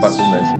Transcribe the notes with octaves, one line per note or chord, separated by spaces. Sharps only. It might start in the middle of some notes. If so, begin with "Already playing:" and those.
Already playing: C3 E3 G5
A5
B3